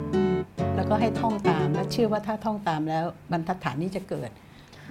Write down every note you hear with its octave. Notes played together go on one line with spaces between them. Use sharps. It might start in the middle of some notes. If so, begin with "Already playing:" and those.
Already playing: E2 D3 A3
F#4 A4
F#2 C#3 F#3 A3
D4 F#4
D4 F#4
C#4 E4
D2 D3 F#3 A3 D4 F#4
F#4 A4
G4 B4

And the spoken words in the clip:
อืมแล้วก็ให้ท่องตามแล้วเชื่อว่าถ้าท่องตามแล้วบรรทัดฐานนี้จะเกิดมันก็